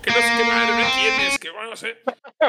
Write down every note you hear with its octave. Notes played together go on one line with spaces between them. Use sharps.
A#3
C4
C#4